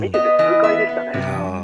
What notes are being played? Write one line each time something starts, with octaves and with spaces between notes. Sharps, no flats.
B3 D#5
E3 D#5
B3 E5
B3
C3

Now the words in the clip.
見てて痛快でしたね。